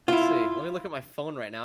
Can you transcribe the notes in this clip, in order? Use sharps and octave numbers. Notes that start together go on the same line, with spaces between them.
E4 F4